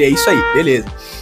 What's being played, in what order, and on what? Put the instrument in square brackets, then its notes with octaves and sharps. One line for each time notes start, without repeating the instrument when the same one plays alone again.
[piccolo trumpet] A#4